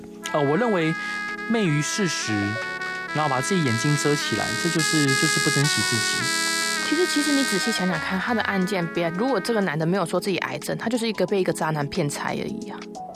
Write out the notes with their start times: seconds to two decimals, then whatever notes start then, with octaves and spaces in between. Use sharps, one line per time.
0.24 E4
0.81 G#4
1.38 G#4
1.67 E4
2.23 F#4
2.79 F#4
3.08 E4
3.65 E4
4.22 D#4
4.79 G#4
5.07 G#4
5.64 F#4
6.21 E4
6.77 D#4
7.91 C#4
8.19 B3
8.76 C#4
9.04 D#4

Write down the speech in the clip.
哦，我认为昧于事实，然后把自己眼睛遮起来，这就是就是不珍惜自己。其实，其实你仔细想想看，他的案件，别如果这个男的没有说自己癌症，他就是一个被一个渣男骗财而已啊。